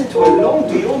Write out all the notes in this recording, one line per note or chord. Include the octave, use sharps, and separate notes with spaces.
A#4
A5
F4
G4
D#5